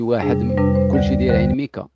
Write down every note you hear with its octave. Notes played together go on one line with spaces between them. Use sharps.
F2 C3 G3 D4 G#4
C5
F2 C3 G3 D4 B4
C5
D2 D3 G3 D5
D2 D3 G3 C5